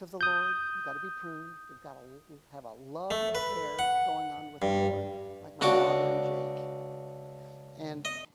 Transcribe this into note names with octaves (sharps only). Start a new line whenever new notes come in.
D#6 G6
A3
B4
F#5
G2
C#2 D4 F#4 D6
D#5